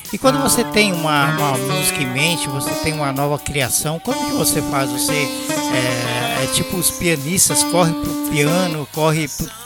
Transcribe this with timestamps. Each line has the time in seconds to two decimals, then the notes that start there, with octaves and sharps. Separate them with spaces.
0.25 D3
1.22 D#3
1.37 G3
1.53 G3
1.69 F#3
2.18 D4
2.66 D#4
4.11 D4
5.08 C4
5.49 D#4
5.56 D4
5.73 D#4
5.89 C4
6.05 A3
6.20 A#3
6.37 C4
7.50 D4
8.46 C4